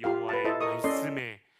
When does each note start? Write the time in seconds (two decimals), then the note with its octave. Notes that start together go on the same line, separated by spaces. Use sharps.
0.04 F4 G4 F5
0.29 B4 A5
0.45 E4 A4 C5 D#5 A5
0.61 A#4 D#5 C#6 D#6
0.84 C#4 A4 D5 D#5 C6